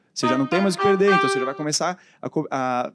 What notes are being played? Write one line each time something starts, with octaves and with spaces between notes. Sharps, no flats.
D#4
F4
G4
G4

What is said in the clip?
Você já não tem mais o que perder, então você já vai começar a, a